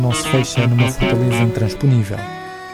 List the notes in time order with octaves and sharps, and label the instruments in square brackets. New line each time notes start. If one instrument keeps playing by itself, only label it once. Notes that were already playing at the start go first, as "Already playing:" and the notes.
[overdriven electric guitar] D#3
D#3
C#3
C3
C3
[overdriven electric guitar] C3 [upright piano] F#3
[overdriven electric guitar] A#2